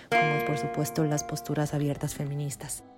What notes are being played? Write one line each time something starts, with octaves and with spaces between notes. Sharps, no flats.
A#3 F4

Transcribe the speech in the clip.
como es por supuesto las posturas abiertas feministas.